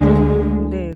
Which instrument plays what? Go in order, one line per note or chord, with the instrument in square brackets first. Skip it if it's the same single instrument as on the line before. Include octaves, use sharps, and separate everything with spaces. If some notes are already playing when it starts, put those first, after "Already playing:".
Already playing: [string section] D2 D3 G#3